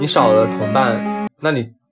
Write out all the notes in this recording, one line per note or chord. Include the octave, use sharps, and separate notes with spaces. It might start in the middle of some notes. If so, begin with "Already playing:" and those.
F#3 C#4
G#3 D#5
G#4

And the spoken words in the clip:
你少了同伴，那你